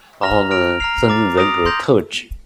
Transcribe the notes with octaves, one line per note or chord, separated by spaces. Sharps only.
A#5 F6 A#6 F7
F6 A#6 D7 F7
A#5 F6 C7 F7
A#5 D6 A6
D#6 A#6 D7 F7
C6 G6 A#6 F7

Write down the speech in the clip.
然后呢甚至人格特质，